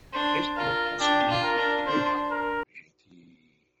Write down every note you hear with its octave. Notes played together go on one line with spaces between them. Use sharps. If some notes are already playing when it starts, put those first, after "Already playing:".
D4 C5
F4 A#4
D4 G4
F4
A#4
D4
D4 C5
A#4